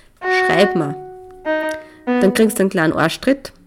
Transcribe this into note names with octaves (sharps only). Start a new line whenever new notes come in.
F#4
D#4
B3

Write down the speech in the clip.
Schreib mir. Dann kriegst du einen kleinen Arschtritt.